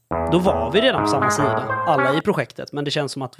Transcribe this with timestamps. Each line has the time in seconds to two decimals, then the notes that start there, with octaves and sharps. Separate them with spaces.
0.11 E2
0.46 E2
0.76 E5
0.97 G#2
1.22 G#3
1.39 A2
1.70 C5
1.98 C#4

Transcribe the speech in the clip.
då var vi redan på samma sida, alla i projektet, men det känns som att